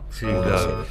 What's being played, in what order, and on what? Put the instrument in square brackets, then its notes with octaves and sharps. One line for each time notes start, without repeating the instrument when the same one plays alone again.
[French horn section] F2 C#5 [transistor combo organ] A2 D#6